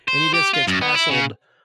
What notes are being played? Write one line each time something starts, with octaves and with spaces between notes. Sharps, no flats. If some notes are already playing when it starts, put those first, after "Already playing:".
C5
G4
F4
F#2
B3
E4
C#3